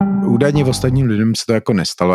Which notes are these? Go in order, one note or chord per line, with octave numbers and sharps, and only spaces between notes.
G3
G1